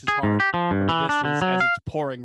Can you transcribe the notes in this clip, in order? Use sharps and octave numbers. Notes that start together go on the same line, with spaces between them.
G#4
G#2
G4
F3
G2
E3
D4
D3
F#3
F5